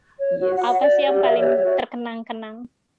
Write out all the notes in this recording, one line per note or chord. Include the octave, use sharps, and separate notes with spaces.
C#5
F#4
F#5
D5
G4
E5
C#5
F#4